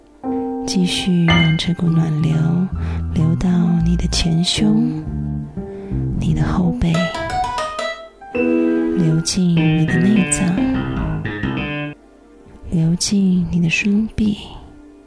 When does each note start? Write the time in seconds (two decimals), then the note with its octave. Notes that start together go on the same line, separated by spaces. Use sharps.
0.24 C4 A#4
1.28 F6 C7 F#7
1.86 D#3
2.21 C#3
2.72 E2
3.16 B2
3.51 A3
3.79 A#1
4.58 D#3
5.07 D2
5.57 G3
5.92 C2
6.13 F1
6.29 D#2
6.63 B3
6.94 E5
7.14 E4
7.30 F#5
7.44 B4
7.58 D#5
7.79 E5
8.34 B3 E4 G#4 E7
9.57 D#3
9.88 B2
10.16 D3
10.57 C4
10.74 C2
10.96 G#1
11.25 G#2
11.43 C2
11.56 D3